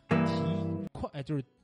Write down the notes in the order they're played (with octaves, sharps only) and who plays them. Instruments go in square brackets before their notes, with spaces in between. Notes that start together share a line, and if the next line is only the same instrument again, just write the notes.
[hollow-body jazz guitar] G2 E3 A#3 E4 B4